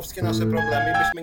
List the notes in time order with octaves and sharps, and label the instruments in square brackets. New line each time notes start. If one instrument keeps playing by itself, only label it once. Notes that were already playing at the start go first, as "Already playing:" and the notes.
[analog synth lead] A2
[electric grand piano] G#5 [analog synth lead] G#6
[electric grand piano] F5
G5 E6 G#6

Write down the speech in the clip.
wszystkie nasze problemy i byśmy